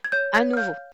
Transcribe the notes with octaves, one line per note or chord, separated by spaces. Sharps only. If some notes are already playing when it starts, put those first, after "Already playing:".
G#6
C#5 G6
C#5 G#6
F6
F5 G6